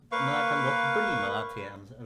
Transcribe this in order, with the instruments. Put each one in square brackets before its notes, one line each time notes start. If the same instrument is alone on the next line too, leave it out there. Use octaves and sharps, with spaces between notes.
[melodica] A#3 B4 F5 C#6